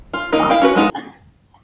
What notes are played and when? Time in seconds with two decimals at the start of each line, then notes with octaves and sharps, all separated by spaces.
0.13 F4
0.32 A#3 D#4 F4 D#5
0.50 E4 F5 G5
0.62 C#4 F#4 B4
0.75 G#3 B3 D#4 F4